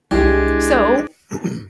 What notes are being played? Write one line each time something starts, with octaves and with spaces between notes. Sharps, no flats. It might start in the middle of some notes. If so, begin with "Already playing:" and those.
C2 G#3 D4 E4 G4 G#4 D#5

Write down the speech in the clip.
So,